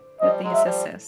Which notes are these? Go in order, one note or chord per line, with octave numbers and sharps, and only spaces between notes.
F3 G3 D#5
F#3 G#3
E5
F3 G3